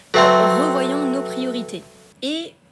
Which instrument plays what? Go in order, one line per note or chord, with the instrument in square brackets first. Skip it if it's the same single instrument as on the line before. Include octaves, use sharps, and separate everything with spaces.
[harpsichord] F#3 A3 C4 [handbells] A4 B4 G5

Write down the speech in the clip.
revoyons nos priorités. Et